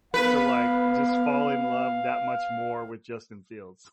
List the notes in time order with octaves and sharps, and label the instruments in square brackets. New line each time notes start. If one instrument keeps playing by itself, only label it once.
[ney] B3 [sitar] B4 [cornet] F5